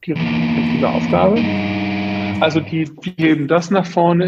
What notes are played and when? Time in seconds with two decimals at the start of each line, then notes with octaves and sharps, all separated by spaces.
0.16 E2 A#3
1.36 G2 D#4